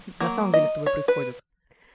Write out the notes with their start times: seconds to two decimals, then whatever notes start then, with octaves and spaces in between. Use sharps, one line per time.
0.20 F#3 A#3
0.54 D#5
0.86 C#5
1.08 B4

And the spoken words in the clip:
на самом деле с тобой происходит?